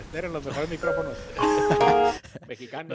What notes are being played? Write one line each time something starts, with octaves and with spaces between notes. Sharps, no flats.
B4 C#5
D#4 G#4 C6 C#6
A#3 G4 A4 F#5